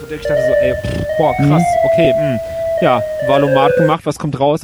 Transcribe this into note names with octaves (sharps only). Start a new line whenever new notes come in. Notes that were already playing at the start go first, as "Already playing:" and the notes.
Already playing: A#4
D5
D#5
D5
D#5
F#5
F5
E5
D#5
D5
C#5
C5
B4
C5